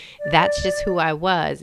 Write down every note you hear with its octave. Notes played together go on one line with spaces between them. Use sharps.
D5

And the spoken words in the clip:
That's just who I was.